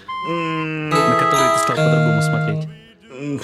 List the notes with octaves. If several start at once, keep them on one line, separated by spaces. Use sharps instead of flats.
C6
E3 G#4 A4 E5
E4 G5 A#5
D#3 F5